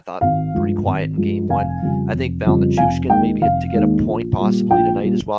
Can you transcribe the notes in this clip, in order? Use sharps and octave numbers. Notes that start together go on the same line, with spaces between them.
G#1 F5
G2 F3 G#3
G#1
G2 F3 G#3
F1 F5 G#5
F2 C#3 G3
F1
F2 C#3 G3
F1 F5 G#5
D#2 D#3 G#3 G5
F1 F5
D#2 D#3 G#3
A#1
A#2 G3
A#1 G5
A#2 G3